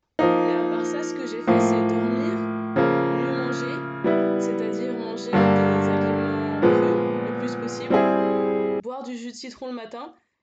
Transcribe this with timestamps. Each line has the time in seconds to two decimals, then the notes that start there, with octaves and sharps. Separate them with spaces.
0.19 F3 A#3 D#4
1.47 A2 F3 A#3
2.76 C#3 F3 A#3
4.04 G3 B3 E4
5.33 G2 D3 G3 A#3
6.62 A#2 F3 G#3 B3
7.90 G3 C4 E4 G#4